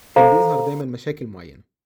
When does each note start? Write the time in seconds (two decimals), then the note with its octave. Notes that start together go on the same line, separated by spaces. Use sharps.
0.16 A4 C5 F5 A#5